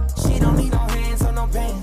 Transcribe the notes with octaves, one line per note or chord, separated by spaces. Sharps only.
E1
E2 D3